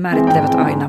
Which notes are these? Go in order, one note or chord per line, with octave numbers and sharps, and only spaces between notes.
E3 G#3 C4
G#2 G5
E3 G#3 C4
G#2